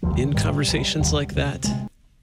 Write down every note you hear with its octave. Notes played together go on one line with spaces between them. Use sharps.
F1 D#2 D3 F3
G3
D#3
G#1 G#2 G3
B1 B2
F1 D#2 D3
D2 C3
C3 G#3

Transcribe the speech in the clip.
in conversations like that?